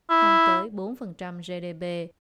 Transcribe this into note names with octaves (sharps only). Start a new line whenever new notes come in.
E4